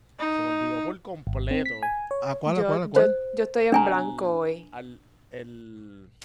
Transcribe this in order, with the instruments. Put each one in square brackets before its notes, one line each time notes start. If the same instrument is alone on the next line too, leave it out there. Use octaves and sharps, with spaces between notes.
[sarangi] D#4
[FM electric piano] G#1
C4
B6
G#5
C#5
[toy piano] C5
D4 G#5 A#5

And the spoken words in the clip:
Se me olvidó por completo. ¿A cuál, a cuál, a cuál? yo- yo estoy en Al- blanco hoy. Al, el...